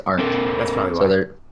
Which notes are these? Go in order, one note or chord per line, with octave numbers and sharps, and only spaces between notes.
C4 A4 A#4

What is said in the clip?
Aren't. That's probably why. So they're